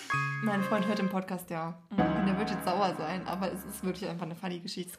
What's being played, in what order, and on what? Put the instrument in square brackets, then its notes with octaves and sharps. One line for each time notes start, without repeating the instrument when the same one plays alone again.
[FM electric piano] C#3 C7 [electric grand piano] C#6 D#6 D#7 [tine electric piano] G#6
[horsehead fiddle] C5
[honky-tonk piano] C#2 E3 D#4 F#5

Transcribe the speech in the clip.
Mein Freund hört den Podcast ja. Und der wird jetzt sauer sein, aber es ist wirklich einfach eine funny Geschichte, das